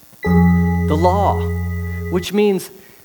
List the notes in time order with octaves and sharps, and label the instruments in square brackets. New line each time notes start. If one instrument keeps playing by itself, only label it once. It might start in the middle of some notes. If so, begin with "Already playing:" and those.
[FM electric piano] F2 G#4 B6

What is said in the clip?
The law, which means,